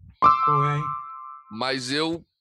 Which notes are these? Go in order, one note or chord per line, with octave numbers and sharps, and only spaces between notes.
C6 D6 E6